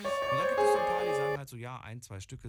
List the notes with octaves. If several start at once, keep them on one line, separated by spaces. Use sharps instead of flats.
C#5 D5
C#5
D5
C5 C#5
G#4
G#4 D5
G#4